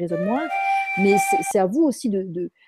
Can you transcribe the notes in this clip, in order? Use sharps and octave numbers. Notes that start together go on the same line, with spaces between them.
D5
D#5
F5
G5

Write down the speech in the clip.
résonnent moins. Mais c'est à vous aussi de,